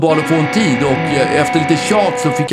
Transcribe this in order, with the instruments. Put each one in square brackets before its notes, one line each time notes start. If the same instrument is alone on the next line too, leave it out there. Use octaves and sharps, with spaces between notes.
[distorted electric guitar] B3 C#4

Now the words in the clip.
bad att få en tid och eh, efter lite tjat så fick